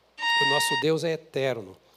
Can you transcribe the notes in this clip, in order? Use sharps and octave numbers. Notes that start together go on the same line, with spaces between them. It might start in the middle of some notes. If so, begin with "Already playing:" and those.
A#5